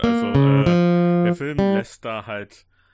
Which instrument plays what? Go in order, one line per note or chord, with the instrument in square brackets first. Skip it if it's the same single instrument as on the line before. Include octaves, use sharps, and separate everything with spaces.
[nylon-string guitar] A#3
C#3
F3
G3